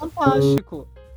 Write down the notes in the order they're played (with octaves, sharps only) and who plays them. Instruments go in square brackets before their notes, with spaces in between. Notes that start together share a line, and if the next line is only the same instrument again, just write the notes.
[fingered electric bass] C#3